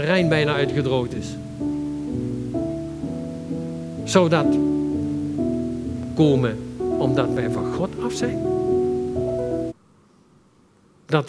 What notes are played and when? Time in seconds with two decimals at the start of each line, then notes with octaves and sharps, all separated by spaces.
0.09 D5
0.18 B1 A2 A3 E5
0.31 D5
0.42 A4
0.54 F#4
0.65 F#1 E2 D3 E4
1.12 E1 D2 D3 A3
1.60 D2 D3 F#3 A3 D4
2.07 B1 A2 F#3 B3
2.54 D2 D3 A3 E4
3.02 F#2 E3 B3
3.48 F#2 E3 B3
3.96 A1 A2 A3
4.37 E4
4.43 D2 D3 F#3 A3 D4
4.91 F#1 F#2 D3 A3
5.38 E2 B2 F#3 E4
5.84 F#1 E2 B2 A3
6.23 B4
6.32 B1 B2 B3 A4
6.80 E2 B2 A3 F#4
6.91 E4
7.03 D4
7.15 E4
7.26 B1 B2 B3 F#4
7.42 E4
7.57 F#4
7.74 D2 D3 A3 A4
7.97 F#4
8.16 F#4
8.20 E1 D2 D3 F#3 B3 E4
8.33 E4
8.44 F#4
8.56 E4
8.68 F#1 E2 D3 F#3 B3 F#4
9.15 B1 B2 F#3 B3 E5
9.27 E5
9.39 B4
9.51 E4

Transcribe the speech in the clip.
Rijn bijna uitgedroogd is. Zou dat komen omdat wij van God af zijn? Dat